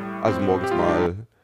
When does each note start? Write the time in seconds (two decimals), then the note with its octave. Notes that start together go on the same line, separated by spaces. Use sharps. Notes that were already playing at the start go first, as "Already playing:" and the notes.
Already playing: A2 G3
0.28 A2 C4
0.64 G4
0.71 G3 F4
0.79 D#4
0.88 D4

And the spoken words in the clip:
also morgens mal